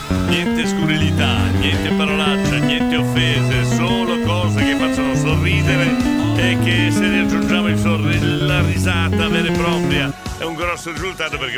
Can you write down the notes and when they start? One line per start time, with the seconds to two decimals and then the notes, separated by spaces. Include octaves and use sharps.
0.10 F#2
0.28 F3
0.46 A#3
0.64 G3
0.82 D#3
1.01 F#2
1.18 A#3
1.37 F#2
1.54 G2
1.72 G2
1.91 G3
2.09 G3
2.26 G3
2.44 D3
2.63 B3
2.80 B3
2.98 B2
3.16 B2
3.35 B2
3.53 B2
3.72 A#3
3.89 A#3
4.08 A#3
4.25 G#2
4.43 G#2
4.61 C#4
4.80 C4
4.97 C4
5.15 D3
5.33 F2
5.52 D3
5.69 C4
5.87 B3
6.05 D4
6.23 A2
6.42 B3
6.59 A2
6.78 D4
6.96 G#3
7.13 C#4
7.31 G#3
7.50 G#3
7.68 G#2
7.85 G#2
8.04 D3
8.22 D3
8.41 D3
8.59 F#2
8.75 F#2
8.94 F#2
9.13 G#3
9.31 F3
9.49 F3
9.67 F3
9.84 C#3